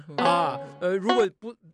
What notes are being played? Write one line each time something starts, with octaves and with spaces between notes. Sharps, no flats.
B3
C#4
F#4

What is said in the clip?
啊，呃，如果不。